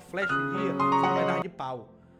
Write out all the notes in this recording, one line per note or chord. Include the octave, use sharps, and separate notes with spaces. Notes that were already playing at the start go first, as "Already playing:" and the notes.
F6
C#3 D#6 F#6
F#3 C#4
C#3 C6 D#6
A#5 C#6
F#3 C#4 F#5 A#5
D#5